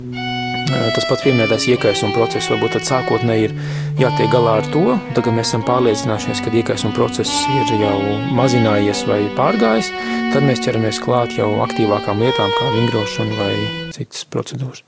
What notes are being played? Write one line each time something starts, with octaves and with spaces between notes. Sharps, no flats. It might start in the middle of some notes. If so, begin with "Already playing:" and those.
Already playing: B2
F#5
E5
C#3 D5
E3 G4
E3 F#4
F#4
D3
D4
B3
B2 A#3
A#2 C#4
G2 B3
F#2 B3
D4
E3 C#4
G3 C#4
B3
F#4
A#3
A#3
F#4
G4
A#4
F#3 B4
E3 B4